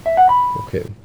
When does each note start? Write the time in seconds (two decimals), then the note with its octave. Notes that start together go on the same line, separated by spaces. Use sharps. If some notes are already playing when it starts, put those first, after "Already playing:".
0.06 E5
0.17 F#5
0.29 B5